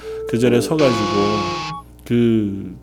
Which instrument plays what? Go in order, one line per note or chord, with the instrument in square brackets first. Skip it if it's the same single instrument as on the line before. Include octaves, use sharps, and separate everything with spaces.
[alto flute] A4
[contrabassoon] G2
[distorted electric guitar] D#3 B4 [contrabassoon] F3 [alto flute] G#5 [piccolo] C#6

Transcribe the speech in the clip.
그 자리에 서가지고 그